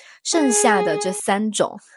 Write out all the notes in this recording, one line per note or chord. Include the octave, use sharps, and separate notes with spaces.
G#4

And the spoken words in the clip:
剩下的这三种